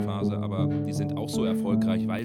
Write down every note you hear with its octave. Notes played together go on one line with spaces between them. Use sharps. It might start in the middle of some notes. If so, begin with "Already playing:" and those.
Already playing: G#2
G#2
D3
D3
A3
A2